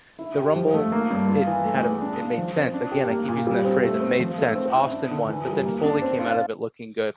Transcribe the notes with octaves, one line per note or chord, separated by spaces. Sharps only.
E4
G4
F3
A3
A#3
G2
F4
E3
A3
E2
D4
F4
F3
C4
D4
G4
A#3
A#2
G3
C4
A3
C4
F3
A3
C4
E4
D4
D3
E3
G3
A#3
D4
C4
F4